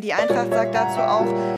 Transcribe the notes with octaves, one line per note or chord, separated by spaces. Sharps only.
D5
A#2 G3 A#3 A#4 C#5
C#5 E5
F#5 A#5
E5 G5
A#2 G3 A#3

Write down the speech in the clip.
Die Eintracht sagt dazu auch